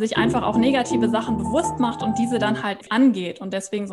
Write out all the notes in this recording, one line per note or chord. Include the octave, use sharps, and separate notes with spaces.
D2 C3 F3
C2 A5
A#2 F3 A5
D#2 A5
A5
D#3 A5
G#5
F1 G5
C3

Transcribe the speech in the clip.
sich einfach auch negative Sachen bewusst macht und diese dann halt angeht und deswegen so